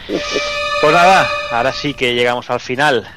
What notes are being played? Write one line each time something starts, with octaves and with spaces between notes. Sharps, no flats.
D5 D#6